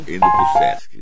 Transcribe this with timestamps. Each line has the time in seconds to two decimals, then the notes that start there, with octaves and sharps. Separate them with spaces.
0.22 G#5 C6
0.34 C6
0.39 G5 A#5
0.55 F5 G#5